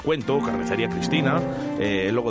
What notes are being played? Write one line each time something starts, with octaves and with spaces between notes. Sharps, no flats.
F3 A#3 G4
A#2 C#3 E3 C4
D4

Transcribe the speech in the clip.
cuento, carnicería Cristina, eh, el logo